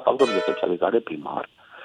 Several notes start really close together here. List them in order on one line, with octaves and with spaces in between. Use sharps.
D#5 B4 A4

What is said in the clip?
factorul de socializare primar,